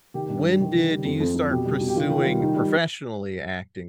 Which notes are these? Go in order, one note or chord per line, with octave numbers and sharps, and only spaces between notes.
D#3 G4
G2
G3
D#3
D#3
G3
F2
F2
F2
B2 G4
G3
B2
G4
D#3 F4
F4
D#3
F4
G3
D#3 D#4
G3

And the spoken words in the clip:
When did you start pursuing professionally acting?